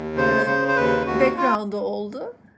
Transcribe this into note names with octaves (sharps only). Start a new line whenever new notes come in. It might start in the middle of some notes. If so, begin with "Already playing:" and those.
Already playing: D#2
C#3 C5
C#3 C5
C5
D#2 B4
D#2 F#4
F4